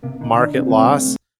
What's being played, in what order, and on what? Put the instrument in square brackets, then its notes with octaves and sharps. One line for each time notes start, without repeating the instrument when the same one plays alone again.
[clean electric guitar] C3 [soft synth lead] A#3
[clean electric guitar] D3 [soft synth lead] D#4
[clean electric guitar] D#3 [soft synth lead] D4
[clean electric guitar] C3 [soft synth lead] C4
[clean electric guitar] D3
G3
A3